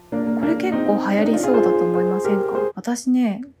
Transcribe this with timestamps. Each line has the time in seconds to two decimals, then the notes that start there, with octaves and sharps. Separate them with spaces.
0.12 A#3 D4
0.27 A#3
0.43 A#3 D4
0.72 C4 D#4
1.18 D4
1.26 D#4
1.33 D4 F4
1.43 F4 G#4
1.54 G#4 C5
1.94 G#4 C5
2.25 G4 A#4
2.55 G#4 C5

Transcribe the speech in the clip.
これ結構流行りそうだと思いませんか？私ね、